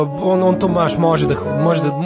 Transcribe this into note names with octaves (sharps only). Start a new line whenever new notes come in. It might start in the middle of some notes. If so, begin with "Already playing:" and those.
Already playing: C#4
F#3 D4
E4
A2
F#4
D2 D4
G#3 E4
D3 E4
D2 E4
F#2 F#4
A4
G#3
B4
E3 C#5
D5
C#4 C#5